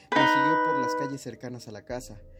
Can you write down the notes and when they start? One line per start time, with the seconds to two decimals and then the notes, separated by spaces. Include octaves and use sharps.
0.12 D#4 B4